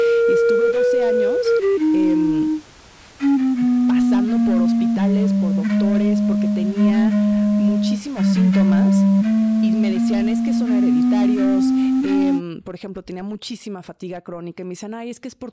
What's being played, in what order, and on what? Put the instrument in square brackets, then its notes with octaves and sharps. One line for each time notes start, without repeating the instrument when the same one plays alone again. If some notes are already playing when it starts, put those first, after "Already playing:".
Already playing: [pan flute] A#4
B4
A#4
G4
D#4
C#4
C4
B3
A#3
G3
A3
G#3
G#3
A3
G#3
G3
F#3
G3
A3
A#3
B3
C4
D4
C#4